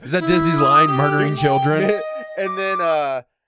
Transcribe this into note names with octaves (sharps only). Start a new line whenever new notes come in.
E4
D#6
G4
G5
D#5
D6